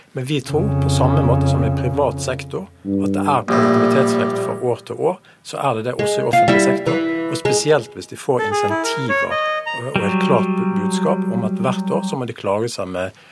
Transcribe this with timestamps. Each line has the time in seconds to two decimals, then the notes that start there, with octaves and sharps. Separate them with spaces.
0.47 F2 C#3
2.86 G2
3.48 A#1 A2 G3 A#3
5.99 G#3
6.33 F4
6.48 G3 E4
6.87 E3
7.45 G#3
8.39 A4
8.51 G#4
8.70 E4
8.84 A#4
9.09 C#5
9.31 D#5
9.66 A#5
9.96 F#3 G3